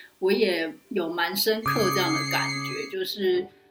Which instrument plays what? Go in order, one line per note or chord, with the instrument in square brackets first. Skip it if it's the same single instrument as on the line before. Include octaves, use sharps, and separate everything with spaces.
[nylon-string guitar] C#3 [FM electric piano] D6 D#6 G#6 [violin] C7 C#7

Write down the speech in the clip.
我也有蛮深刻这样的感觉，就是